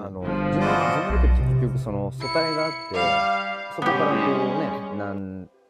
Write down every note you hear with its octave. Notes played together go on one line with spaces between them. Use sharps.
G1 F3
E3 F4 F#4 C5 D5 D#5
B1
C3
E4 C#7
G3 F5
G3 G#3 B3 C#4 G4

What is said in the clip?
らあのジェネジェネラティブって結局その素体があって、そこからこうね、何